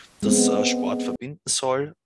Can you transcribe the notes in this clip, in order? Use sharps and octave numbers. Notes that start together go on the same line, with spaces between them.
G#3 B3 C4